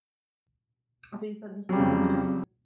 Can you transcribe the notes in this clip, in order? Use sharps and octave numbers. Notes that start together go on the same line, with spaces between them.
F2 C#3 F#3 G3